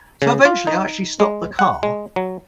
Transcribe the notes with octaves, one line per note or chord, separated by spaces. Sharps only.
C#3
F4
D#4
G#3
F#5
G#3
F#3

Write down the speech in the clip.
So eventually, I actually stopped the car,